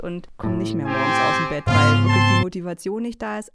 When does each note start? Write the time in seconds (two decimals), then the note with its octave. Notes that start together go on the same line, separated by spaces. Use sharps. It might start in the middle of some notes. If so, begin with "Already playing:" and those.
0.43 A2
0.85 C4 G4 G#5
1.67 G#2 C#3 B3 C#4 F4
2.06 C4 A5 C6